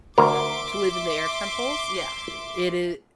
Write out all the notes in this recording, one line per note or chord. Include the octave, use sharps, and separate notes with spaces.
D2 A#4 E5 C6 D6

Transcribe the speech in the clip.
uh, to live in the air temples. Yeah. It is